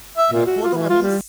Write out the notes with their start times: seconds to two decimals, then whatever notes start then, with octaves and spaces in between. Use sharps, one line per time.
0.18 E5
0.33 A#2
0.46 F#4
0.63 F4
0.74 E3
0.89 F4
1.02 G3